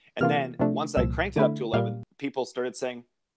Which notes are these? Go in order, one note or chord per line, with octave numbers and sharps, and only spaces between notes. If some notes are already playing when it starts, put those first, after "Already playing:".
C3 E3 A#3 F4 F6
C3 F3 A3 D4
C2 A#2 F3 E6
D3 A3 E4
A#2 G3 A#3 F5